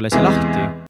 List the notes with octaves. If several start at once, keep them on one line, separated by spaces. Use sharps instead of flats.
E2 C3 E3 G#3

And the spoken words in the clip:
lasi lahti